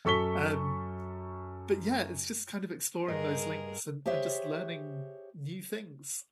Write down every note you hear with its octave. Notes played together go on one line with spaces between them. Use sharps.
F#2 A4 C#6 B6 G7
G2 G#4 A#4 D#5
G4 G#4 C5 C#5 E5